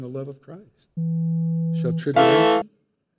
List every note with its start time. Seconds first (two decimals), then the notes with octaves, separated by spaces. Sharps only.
0.97 E3
2.16 E3 A3 F5